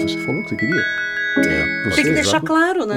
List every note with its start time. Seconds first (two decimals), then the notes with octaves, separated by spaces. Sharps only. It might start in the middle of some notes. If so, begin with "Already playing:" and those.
Already playing: E3 G#3 E4 C#7
0.59 B6
0.72 F#6
0.78 G#6
0.98 F#6
1.17 G#6
1.36 E3 G#3 C#4
1.43 C#7
1.50 B6
1.58 C#7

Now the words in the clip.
Você falou o que você queria? É, você, Tem que deixar claro, né?